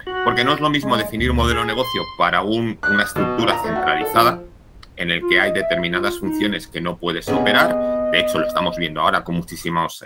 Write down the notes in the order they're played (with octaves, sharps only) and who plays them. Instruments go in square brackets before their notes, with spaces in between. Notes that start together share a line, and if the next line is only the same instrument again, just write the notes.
[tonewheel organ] F#4
G#3
D2
G#4
C6
[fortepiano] F#6
D#6
B2
A#2
A#5
A3
F#4
A4
F3
[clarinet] F4
D#5
E5
F4
D#4
[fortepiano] C3 C#4 [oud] B3 G#4 [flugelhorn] D#5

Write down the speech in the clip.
Porque no es lo mismo definir un modelo de negocio para una estructura centralizada en el que hay determinadas funciones que no puedes operar. De hecho, lo estamos viendo ahora con muchísimos